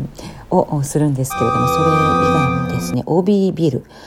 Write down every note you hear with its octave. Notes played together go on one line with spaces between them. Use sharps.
F2 B3 G5 D6 D#6